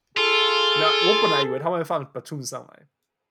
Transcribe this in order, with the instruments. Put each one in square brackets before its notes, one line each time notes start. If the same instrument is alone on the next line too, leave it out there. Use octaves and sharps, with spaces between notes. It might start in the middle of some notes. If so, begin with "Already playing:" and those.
[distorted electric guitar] F4 [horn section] G#4 A4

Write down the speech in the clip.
那我本来以为他们会放 Batum 上来，